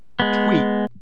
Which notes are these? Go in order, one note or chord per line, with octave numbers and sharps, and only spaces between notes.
G#3 B3